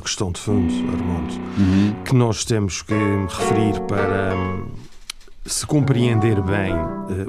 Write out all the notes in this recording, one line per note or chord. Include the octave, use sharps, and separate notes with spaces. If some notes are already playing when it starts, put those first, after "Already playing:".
F#2 B3
A3 C#5
F#3 A3 A#3 C#4
A#3 G4 A4
C#5
C#3
A3
F#4
G3
E3
E4
G3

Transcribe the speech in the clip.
questão de fundo, Armando, uhum. que nós temos que referir para hum, se compreender bem uh,